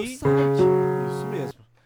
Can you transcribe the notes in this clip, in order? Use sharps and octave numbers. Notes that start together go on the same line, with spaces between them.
C#3
F#3